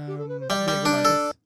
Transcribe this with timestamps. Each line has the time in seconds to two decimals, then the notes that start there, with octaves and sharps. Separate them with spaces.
0.07 G4
0.17 A4
0.28 B4
0.40 C5
0.50 G3 D5 E5
0.68 G3
0.85 D4
1.05 A4